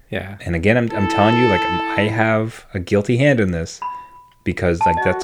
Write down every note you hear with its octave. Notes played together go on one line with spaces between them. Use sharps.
E4 A4
E4
B5
A5
F#4 D#5